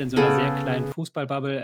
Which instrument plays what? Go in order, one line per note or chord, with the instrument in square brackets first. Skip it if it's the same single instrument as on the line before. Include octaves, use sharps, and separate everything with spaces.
[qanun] C#3 B3 G#4 A4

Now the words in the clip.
in so einer sehr kleinen Fußballbubble